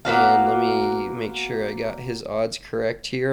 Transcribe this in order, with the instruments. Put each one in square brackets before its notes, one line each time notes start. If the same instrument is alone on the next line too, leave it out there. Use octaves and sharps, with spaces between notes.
[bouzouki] A#3 B3 F#4 F5